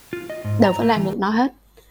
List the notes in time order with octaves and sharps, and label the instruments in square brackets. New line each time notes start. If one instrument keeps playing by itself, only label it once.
[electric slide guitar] F4
D#5
G#2
A#5
A3
E3